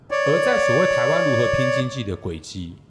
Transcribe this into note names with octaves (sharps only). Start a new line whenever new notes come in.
C#5 D5